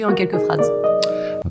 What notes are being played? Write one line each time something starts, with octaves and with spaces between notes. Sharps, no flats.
A#3 F#4
D#4 G#4
A#3 D5
F#3 D#5
D#4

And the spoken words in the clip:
es en quelques phrases? En